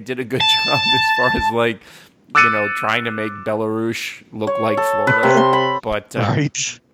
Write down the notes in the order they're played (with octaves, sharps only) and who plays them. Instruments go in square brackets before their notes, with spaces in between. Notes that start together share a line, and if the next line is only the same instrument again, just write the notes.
[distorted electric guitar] A5
[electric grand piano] D6 E6 F#6 A6 C#7 D#7
[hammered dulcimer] C#5
A4
B4
C3
C6
B5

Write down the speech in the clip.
did a good job as far as like, you know, trying to make Belarus look like Florida, but uh, Right.